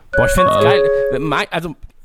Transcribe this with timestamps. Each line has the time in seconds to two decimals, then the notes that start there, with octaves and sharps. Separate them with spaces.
0.13 C#5 F#6
0.38 C#5 C#6
0.48 D#5
0.59 G#4 C#5